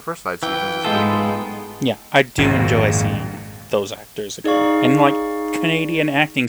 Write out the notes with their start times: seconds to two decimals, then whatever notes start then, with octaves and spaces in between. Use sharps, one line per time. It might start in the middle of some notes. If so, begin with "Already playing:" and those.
0.43 E3 G5
0.84 G#2 G#3 B3 F4 A4
2.38 G#1 F2 A#2
4.44 D#4 G#4 D5 F5 C#6